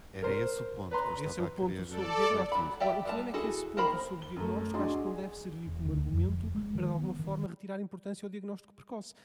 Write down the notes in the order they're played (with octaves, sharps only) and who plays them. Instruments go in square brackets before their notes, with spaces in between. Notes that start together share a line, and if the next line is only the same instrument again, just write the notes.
[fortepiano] A#4 C5
B4 A#5 C6
[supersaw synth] A4 D5
[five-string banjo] F#3 B5
G4 D5 E5 G5
F#3 G3 A5
E4 F#4 G#4 A4
D#3 A#3 A#4 C5 B5
[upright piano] G7
F#2 A3
D4 F#4 G#4 D#5 C6
G#4
[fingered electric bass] E1
D2
F2
F1
G#3
D#3
B3
D#3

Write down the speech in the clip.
Era esse o ponto que eu esse estava é o ponto a sobre diagnóstico. Agora, o problema é que esse ponto sobre diagnóstico acho que não deve servir como argumento para, de alguma forma, retirar importância ao diagnóstico precoce.